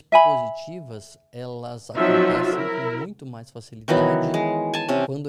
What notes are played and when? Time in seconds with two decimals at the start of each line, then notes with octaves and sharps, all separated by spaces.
0.12 E5 G#5 B5
1.96 F3 F#3 C4 D#4 F4 E5
2.55 E4 A#4
3.88 D#3 E3 F#3 B3
4.34 G#3
4.74 G#5 A5
4.88 C3 C#4